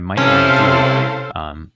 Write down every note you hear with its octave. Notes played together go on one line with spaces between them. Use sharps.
C3 C#4 E4 A4 C5 F5